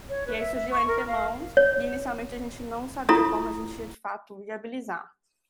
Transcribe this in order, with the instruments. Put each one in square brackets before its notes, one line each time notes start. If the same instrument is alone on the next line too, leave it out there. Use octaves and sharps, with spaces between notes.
[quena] C#5
B4
E5
E5
C#6
A#4
F5
[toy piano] C#5
E4 F4 A4 A#5 D#6